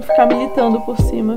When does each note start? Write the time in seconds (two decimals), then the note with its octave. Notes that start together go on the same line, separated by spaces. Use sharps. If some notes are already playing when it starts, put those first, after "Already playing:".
0.09 D#5 G5
0.34 G#5 C6
0.58 G5 A#5